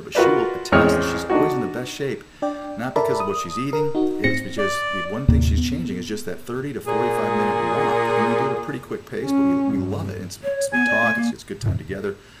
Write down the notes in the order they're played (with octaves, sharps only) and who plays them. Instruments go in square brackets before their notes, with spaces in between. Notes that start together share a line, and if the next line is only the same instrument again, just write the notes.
[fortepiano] F4 F#4 A#4 B4 D5
A1 E2 G#3 C4 C#5 F6
D4 D#4 F#4
[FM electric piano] D4 D5 G5
A4 A#4 D5 E5 A5 B5
D#6
A#4
D#4 F#4
A2 C4 A#6 C#7
[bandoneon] D5
[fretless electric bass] D#2 A2 C3 A#3
B3
[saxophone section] A#2 G#4
[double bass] C#4
G2
[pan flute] C#5
[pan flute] B3 [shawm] G#5
[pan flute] D5
A3
A#3